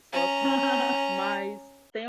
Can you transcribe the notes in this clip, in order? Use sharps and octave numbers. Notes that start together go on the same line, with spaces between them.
C#4 A#5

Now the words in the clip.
sou assim. Mas tem